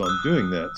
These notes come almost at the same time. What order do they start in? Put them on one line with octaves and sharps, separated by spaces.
D#6 E6 F#6